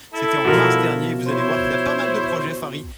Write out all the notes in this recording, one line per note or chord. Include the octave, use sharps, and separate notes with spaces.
E4 A4
B2 F3 A#4
E4 C5 C#5